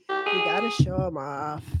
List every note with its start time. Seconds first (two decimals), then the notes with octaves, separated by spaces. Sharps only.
0.09 G4
0.26 G#4